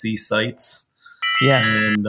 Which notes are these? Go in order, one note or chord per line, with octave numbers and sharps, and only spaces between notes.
E6 A#6 B6 D7 F#7
E6 C7 E7 F7 G7
A#6 F#7
E6 F#6 G#6 A6 B6
G#6 A6 E7